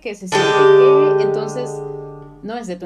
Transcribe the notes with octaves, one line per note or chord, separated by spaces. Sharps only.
D3 G#3 G4